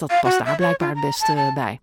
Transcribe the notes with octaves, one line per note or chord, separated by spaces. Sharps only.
F5
F#4
E5
C#5
F4
A#5
A5
A5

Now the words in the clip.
dat past daar blijkbaar het beste bij.